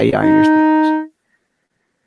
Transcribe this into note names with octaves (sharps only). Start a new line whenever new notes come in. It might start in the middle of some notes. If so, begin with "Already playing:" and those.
D#4